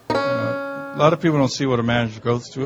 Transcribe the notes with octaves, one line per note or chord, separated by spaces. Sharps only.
D#4
C#4